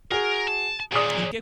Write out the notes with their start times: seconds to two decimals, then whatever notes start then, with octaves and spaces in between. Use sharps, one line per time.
0.11 F#4 G#4 A#4
0.48 A5
0.92 D#2 A#2 G#4 D5 D#6